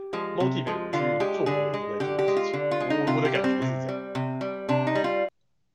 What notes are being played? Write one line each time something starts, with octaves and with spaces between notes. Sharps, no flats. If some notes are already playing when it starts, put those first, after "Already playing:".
Already playing: G4
F3 G#3
C3
F3 G#3
D3 F4
G#3 G4
D3 G#4
G#3
D3 G4
G4
G#3
F4
D3
F4
G#3
D#4
C3 F4
G4
G3
C4
C3
G3
C3
G3
C3 D4
D#4
G3
F4